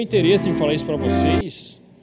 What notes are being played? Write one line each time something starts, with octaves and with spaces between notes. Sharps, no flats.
D2 C3 E3
F2 E3 G3 C4 F4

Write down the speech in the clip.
interesse em falar isso para vocês,